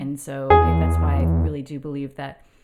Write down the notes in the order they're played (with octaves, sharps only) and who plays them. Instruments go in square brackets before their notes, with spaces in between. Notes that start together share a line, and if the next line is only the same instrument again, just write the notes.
[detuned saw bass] E2 [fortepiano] G#4